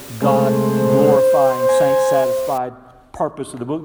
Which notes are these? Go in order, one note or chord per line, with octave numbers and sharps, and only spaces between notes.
C3 G#3 A3 C5
G#5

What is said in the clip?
God glorifying, saint satisfied purpose of the book.